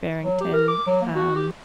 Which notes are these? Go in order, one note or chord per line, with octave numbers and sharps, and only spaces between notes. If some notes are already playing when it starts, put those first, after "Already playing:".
F#3
G4
A#4
D6
F#3
A#3
F#4
G4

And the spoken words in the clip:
Barrington um,